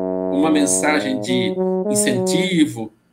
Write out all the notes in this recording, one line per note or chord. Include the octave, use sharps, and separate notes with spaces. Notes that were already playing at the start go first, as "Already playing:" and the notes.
Already playing: F#2
G#2
F#3
F#3
G#3
F#3